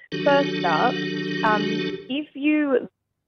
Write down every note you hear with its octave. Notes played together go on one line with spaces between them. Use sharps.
D#3 F#3 D4 F#4 G4 A4